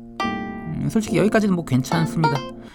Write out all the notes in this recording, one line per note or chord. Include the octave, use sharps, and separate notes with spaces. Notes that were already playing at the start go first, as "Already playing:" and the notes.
Already playing: A#2
C2 A#2 A3 D#4 G4
A#1 A#2 A3 C4 F4
A#1 A#2 A3 C4 F4 A4
A#4
C5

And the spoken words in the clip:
음, 솔직히 여기까지는 뭐 괜찮습니다.